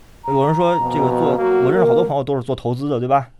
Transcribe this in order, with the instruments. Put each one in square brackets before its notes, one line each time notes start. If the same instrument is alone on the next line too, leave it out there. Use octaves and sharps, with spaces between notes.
[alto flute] A#5
[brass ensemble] F2 B2
F#3 A#3 F#4
[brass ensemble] A#3 [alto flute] A#4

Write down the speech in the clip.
有人说这个做，我认识好多朋友都是做投资的，对吧？